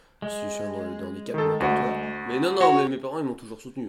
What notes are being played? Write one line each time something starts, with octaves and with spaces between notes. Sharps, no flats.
G#3
D#3 A4
D2 F#4
F#4 C#5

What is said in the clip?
situation de, handicap mental, tu vois. Mais non, non, mais mes parents, ils m'ont toujours soutenu.